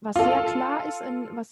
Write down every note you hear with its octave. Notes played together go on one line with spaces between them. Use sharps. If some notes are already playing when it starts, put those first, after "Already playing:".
F4 A4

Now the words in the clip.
was sehr klar ist, in, was